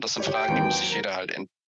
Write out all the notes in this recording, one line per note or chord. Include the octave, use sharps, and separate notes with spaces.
G4 C#5
G5
D#2 E3 C4
F#3
A#4